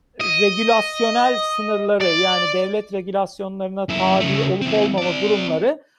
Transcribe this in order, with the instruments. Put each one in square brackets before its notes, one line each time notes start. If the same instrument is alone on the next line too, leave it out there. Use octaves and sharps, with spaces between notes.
[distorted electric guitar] D#5
D5
[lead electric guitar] F#2 E4
C#3 A3
E3 C4
C4 D5